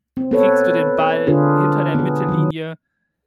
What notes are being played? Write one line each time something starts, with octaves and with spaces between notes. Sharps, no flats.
C4
B3 C4 A4 B4 C#5
D3 D4 F4 G#4 B4
B3 G#4
D#3 F#3